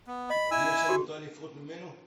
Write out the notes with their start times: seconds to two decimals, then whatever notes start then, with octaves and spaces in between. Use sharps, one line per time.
0.07 B3
0.30 D#5 B5
0.51 E4 G#5 E6
0.89 F#4 G4